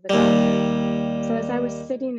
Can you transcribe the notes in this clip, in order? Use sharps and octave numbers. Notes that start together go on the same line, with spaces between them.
D#2 G3